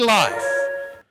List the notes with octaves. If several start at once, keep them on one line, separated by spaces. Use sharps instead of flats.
D5
A#4
F4
A#4
C#5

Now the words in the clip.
life,